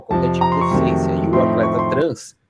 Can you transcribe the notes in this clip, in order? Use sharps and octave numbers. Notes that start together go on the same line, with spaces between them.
F2 C3 F3 A5
A#5
C6
C#6
F2 C3 D#3 F#3 A3
A2 F3 A3 C4 D#4 C6
C#6
C6